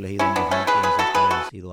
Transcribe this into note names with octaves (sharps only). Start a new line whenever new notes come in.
C#4 E4
B3 D4
A3 C#4
G#4 B4
G#4 B4
F#4 A4
G#4 B4
F#4 A4